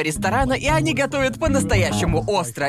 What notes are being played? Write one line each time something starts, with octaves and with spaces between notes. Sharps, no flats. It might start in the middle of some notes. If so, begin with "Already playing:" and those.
G#2
C3
C#3
C3
G2
G#2
G2
G#2
A2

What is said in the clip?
ресторана, и они готовят по-настоящему остро.